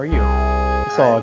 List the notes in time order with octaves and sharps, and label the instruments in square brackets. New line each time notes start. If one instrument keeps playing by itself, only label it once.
[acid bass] C2 [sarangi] G#4